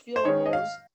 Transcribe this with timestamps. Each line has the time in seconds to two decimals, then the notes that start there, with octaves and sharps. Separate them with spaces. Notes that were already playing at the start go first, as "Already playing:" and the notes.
0.16 C5
0.25 D#3 G#3 C#4 C#5
0.46 D#5
0.53 F5